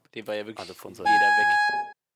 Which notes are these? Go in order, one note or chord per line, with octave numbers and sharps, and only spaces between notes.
G#5